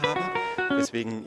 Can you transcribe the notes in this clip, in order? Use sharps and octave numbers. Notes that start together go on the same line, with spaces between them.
B4
F#4
A#4
F#4
C#4